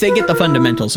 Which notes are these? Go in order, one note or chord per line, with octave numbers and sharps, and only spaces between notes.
B4
F4
A#4
E4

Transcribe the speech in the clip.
they get the fundamentals